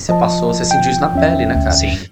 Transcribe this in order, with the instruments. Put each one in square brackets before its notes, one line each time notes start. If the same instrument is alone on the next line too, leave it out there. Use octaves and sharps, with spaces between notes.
[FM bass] F3 [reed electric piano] D#5 A5
[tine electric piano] G5
[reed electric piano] E2 C#4 E5
[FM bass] D2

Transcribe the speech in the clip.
Você passou, você sentiu isso na pele, né, cara? Sim.